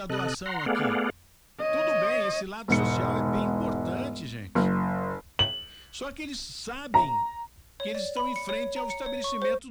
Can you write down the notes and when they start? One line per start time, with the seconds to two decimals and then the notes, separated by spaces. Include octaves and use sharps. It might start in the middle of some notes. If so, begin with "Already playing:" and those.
0.10 C3 A4 D#5 F#6
0.46 F#5 A#5 C6
0.66 A3 B3 G#4 D5 F5 F#5
1.60 C#5 D#5
2.68 E1 G#2 C#7
4.55 F#1
5.39 F#7
6.94 A#5
7.80 C#5
7.95 D5
8.17 B5
8.36 C#7
8.49 C#5
8.76 A#5
8.90 C#7
9.06 C#5
9.24 C#6
9.42 C5